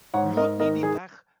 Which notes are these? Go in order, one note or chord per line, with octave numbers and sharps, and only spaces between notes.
G#2 C#5 F#5
A#4 D#5
D#3 A#4 D#5
G#4